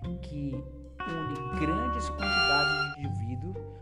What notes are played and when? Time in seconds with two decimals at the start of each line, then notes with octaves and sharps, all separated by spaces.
1.00 F#4
2.23 G4 F5 F6